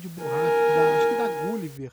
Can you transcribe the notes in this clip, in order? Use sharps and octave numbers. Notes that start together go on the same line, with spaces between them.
A#4 G#5